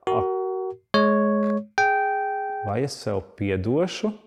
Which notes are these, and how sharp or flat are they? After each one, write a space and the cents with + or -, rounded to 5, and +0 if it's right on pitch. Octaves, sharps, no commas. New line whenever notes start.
F#4 +30 A#4 +0
G#3 +20 C#5 +0
G#4 +0 G5 -10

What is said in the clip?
ak, vai es sev piedošu,